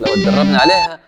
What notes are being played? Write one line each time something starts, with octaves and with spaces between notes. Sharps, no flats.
G4
G3
A5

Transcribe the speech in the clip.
لو تدربنا عليها